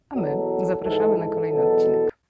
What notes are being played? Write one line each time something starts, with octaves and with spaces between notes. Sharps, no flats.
E2 B2 F#3 A4
G#2 E3 A4
A4
E2 B2 F#3 A4